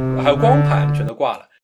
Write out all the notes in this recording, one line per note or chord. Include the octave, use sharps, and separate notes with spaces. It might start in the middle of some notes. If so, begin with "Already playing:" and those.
Already playing: C3
D3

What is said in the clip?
还有光盘全都挂了。